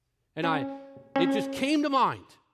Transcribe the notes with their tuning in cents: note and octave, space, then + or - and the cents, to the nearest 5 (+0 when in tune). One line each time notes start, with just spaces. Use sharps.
C#4 -20
C#4 -35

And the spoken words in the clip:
And I it just came to mind